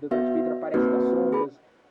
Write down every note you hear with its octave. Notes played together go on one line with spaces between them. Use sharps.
B3 F#4 E5
A#3 C4 D#4 F#4 B4
G#4 B5